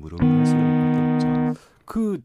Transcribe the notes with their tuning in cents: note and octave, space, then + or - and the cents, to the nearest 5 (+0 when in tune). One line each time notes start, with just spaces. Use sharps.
D#3 +0 B3 +5